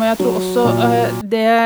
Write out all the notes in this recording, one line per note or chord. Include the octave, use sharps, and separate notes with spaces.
F#3
A#2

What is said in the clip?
og jeg tror også eh, Det